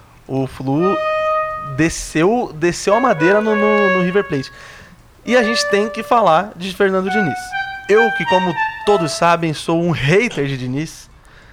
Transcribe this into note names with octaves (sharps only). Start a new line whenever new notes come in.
D#5
C#5
B4
C#5
D5
F#5
G5
G5
A#5
A5
E5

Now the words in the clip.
o Flu desceu, desceu a madeira no, no, no River Plate. E a gente tem que falar de Fernando Diniz. Eu, que como todos sabem, sou um hater de Diniz,